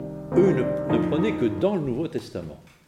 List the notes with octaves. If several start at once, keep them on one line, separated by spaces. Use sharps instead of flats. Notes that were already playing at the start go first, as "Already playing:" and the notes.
Already playing: C2 C3 D#3 D4
C2 C3 D#3 C4
C4
D4
F2 D3 F3 D#4
D#4